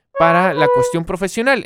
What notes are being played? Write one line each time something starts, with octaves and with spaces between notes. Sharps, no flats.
C#5
B4